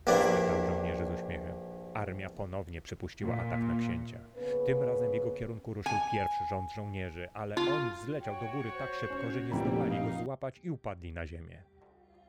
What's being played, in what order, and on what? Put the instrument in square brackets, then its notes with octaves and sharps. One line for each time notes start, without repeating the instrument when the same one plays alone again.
[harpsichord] A#1 G2 G3 A#3 D4 E4
[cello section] A#2
[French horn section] C#3 A#3 B3 B4
[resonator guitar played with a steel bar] G#5
F4
[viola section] F#4 C#5 [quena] G5
[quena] C5
[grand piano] C#4
[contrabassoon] F1 [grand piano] A#1 A#5 B5 [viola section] E3 G3 A#3 [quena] G5
[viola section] D#4 [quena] F5